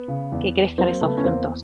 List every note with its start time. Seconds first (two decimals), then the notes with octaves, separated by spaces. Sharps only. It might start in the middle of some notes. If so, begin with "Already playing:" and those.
Already playing: B3
0.08 C#3
0.32 E2
0.55 E2
0.78 F#3 A#3 C4
1.01 C#3 A3 B3
1.17 C#4
1.24 E2 A#3 C4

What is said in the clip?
que crezcan esos frutos?